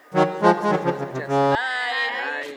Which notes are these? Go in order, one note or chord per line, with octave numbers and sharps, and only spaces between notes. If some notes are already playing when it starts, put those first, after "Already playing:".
D#3 F#3
F3 G#3
G#3
D#3 F#3
C#3 F3
C#3
C3
C#3